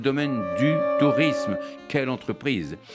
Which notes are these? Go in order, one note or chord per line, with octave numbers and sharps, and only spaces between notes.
C#4 D5